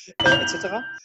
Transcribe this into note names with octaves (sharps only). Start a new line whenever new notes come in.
F#7
G6
F7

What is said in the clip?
äh, etc.